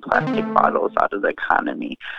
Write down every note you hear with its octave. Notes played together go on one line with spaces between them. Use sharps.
B3
D#3
C4
A3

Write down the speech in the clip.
plastic bottles out of the economy.